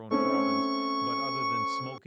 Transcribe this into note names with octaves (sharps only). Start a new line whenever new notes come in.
A3 C4 C#4 C#6